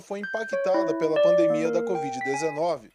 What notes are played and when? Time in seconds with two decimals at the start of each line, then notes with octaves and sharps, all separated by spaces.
0.23 G6
0.53 C#5
0.74 E4
1.16 D5
1.50 A#3
1.65 A#4
1.95 G5
2.21 B6
2.34 G#5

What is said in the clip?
foi impactada pela pandemia da Covid-19.